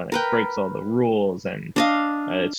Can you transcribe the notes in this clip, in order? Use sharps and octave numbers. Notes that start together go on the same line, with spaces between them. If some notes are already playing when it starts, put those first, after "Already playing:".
A#4 B4 G5
D4 D#5 F5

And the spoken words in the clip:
and it breaks all the rules, and uh, it's